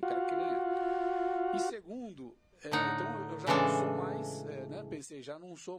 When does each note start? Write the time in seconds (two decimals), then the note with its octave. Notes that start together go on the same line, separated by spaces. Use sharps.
0.03 F4 F#4
2.71 A2 D3 D#4 F#5
3.46 A2 C#3 E3 G#3 D4 A4